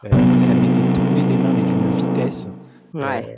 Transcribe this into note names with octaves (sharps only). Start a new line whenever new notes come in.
C3 F#3 B3